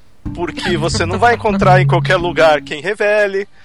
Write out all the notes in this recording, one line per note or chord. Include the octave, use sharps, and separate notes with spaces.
D4
C#2
G2
G3
C#3
C#4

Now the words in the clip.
Porque você não vai encontrar em qualquer lugar quem revele,